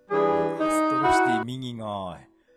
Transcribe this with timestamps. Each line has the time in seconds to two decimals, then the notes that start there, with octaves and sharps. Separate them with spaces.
0.11 E3 G3 D4 G#4
0.60 D#4
1.03 E4 F#4 F#5